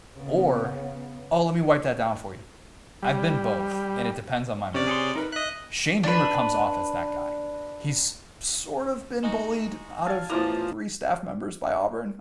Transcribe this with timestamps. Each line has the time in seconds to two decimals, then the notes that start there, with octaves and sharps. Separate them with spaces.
0.16 C#3 B3
3.03 G3
4.74 C3 C#4 D5
4.87 G#4 C#5 C6
5.16 D#4 A#4 B4
5.32 D#5 E5 F#6
6.03 D4 B4
9.23 G#3 D#4 F#4
10.06 F5 G#5 A5
10.30 A1 E2 F3 E4 F4 A#5 D6